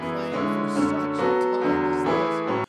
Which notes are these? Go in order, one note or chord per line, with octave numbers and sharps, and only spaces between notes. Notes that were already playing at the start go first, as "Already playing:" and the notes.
Already playing: F#2 E3 B3 E4 G#4
D3 G#3 C#4 E4
F#2 D3 A3 C#4
F#3 B3 F#4 A4
E2 D3 F#3
E3 A3 E4 G#4 B4
A2 F#3 C#4